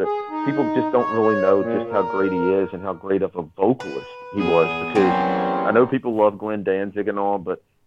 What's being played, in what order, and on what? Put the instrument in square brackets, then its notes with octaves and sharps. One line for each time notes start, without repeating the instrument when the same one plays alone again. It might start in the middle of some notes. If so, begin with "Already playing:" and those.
[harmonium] G#4
D#4
C#5
C#5
A#2
A#4
[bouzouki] B4
[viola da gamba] E2 G#4
[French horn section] E2 A#3 C#4 [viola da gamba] F#3 [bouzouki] G3 C4